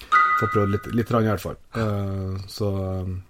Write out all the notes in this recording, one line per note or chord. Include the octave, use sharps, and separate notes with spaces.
D#6 F6 F#6 B6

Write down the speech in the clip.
få prøvd litt, litt rann, i hvert fall. Uh, så,